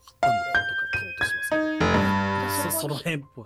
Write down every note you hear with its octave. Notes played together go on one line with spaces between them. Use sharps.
F5
G6
D#7
G#6
D#4
F1
G2